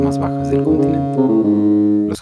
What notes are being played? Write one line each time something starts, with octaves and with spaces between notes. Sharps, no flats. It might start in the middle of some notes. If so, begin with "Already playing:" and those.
Already playing: C#3
C#3
D#3
C#3
C3
A2
G#2